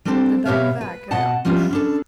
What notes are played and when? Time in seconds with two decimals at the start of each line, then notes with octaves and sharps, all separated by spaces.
0.05 G3 C4 D4 A4 A#4 C5
0.45 B2 B3 G4 C#5 E5 F5
0.81 B4
1.11 B2 D#5 F#5 A5
1.45 F3 G3 B3 C#4 E4 F4
1.71 C#4 D4 A4